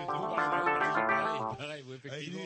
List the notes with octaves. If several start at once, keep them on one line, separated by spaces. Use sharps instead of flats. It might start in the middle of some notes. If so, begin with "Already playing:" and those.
Already playing: F3
D3 G4
A3
D3 F4
F3
D3 A4
A3 G4
A2 F4
A3 G4
A3
A2